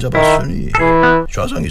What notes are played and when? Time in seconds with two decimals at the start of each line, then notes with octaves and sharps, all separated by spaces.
0.15 D#3 E4
0.75 A4
0.80 E3 G#4
1.03 B3